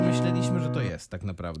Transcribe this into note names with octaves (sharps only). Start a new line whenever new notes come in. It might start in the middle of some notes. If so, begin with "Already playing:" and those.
Already playing: B2 D#4